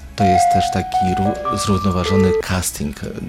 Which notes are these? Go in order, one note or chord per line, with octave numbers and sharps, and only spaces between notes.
F5
F#5
F#5
D5
D6
A4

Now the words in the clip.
To jest też taki ró- zrównoważony casting